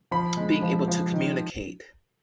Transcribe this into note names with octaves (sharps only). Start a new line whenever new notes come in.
F3 B5
G#3
F3
F3
D#3